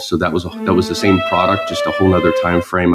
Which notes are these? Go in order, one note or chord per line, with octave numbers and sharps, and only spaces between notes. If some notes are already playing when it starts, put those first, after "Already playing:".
A3
E5
D5
C5